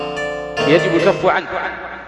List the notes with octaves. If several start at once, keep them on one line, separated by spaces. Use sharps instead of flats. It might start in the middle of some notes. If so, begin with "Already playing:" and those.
Already playing: D3 F3 C4
D5
D#3 A3 C4 F4
D5
C5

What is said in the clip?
يجب الكف عنه.